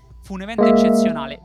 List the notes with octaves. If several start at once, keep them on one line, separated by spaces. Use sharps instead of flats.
G#3 A#3 E5